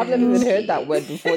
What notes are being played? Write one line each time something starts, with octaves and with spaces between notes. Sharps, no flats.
B3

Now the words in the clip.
I've never even heard that word before.